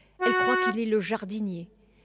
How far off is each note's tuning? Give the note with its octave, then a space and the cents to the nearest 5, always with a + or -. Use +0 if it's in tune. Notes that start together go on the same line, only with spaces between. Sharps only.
F#4 -5 F#5 +0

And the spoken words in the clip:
Elle croit qu'il est le jardinier.